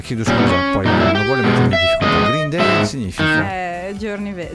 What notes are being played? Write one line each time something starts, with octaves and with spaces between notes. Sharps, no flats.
A#2 G3 C#4
B3
C#4
A#2 G3 D#4
E4
G4
B2 G#3
E5
E2 C#3 G#3 D#5
D#3 G#3 E5
G#2
D#3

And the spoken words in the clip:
Chiedo scusa, poi magari non voglio mettere di difficoltà. Green Day significa Eh, giorni ve-